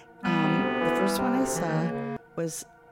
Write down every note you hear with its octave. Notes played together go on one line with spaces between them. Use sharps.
G3 B3
C3
D2
E3
G3
C3
D2
E3
A3
C#2 A#3
C#3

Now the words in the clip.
Um, the first one I saw was